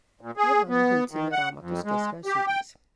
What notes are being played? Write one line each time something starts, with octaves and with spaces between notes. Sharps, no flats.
A#2
G#4
B3
D#3
F#5
F2
G#3
G4
G5